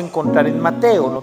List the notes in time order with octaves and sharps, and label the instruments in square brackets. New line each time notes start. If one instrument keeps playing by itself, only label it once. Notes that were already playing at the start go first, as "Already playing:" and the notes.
[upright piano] B2 A#3 C#4
B3 E4